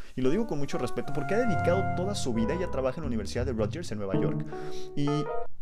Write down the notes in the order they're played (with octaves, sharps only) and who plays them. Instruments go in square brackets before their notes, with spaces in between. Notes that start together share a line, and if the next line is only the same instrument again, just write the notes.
[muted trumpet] D4
F#4
[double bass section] C#3 [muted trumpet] F5
[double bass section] G2 C3 F3
[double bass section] B1 G#3 [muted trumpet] B4
[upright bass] D#2
D4
D2 G#2
C3 G#3
C4
[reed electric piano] D3 D#3 A3 D#4
F#4
A4 F5 D#6
A#4 B4 D#5 F5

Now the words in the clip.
y lo digo con mucho respeto porque ha dedicado toda su vida, ella trabaja en la Universidad de Rogers en Nueva York, y